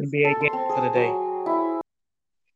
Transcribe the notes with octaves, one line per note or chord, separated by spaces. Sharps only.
A4
C6
C4
G#4
F#3
E4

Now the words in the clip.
NBA game for the day.